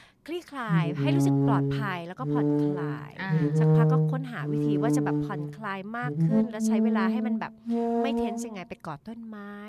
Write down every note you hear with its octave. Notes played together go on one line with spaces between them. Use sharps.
E3
D3
C#3
D3
D#3
D3
D#3
D3
D3
E3
A3
A3
A#3